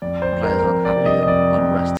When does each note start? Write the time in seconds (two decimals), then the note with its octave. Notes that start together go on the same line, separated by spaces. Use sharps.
0.02 F2 D5
0.22 C5
0.33 F2
0.43 A#4
0.59 A#4
0.64 F2 C5
0.85 D5
0.96 C3
1.06 D#5
1.23 D#5
1.27 F2 D5
1.59 F2